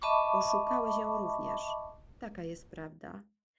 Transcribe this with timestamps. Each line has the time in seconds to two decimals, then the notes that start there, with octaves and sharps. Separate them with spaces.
0.02 D#5 E5 A5 B5 C#6 D6